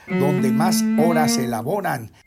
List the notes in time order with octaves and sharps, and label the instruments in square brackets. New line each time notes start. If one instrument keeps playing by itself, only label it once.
[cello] F#3
A3
A#3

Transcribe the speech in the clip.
donde más horas se elaboran,